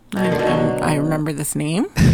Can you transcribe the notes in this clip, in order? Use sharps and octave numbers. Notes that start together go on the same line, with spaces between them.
B2
D#3
D3
B2
F#3